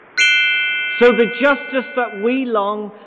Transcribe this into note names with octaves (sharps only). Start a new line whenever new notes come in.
F#6 C7 D7 E7 G7